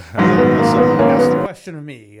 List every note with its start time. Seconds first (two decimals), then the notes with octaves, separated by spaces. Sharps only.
0.18 A#1 G#2 D#3 F#3
0.38 B3
0.59 A#3
0.73 A#3
0.78 B3
0.99 A#3 C#4
1.19 B3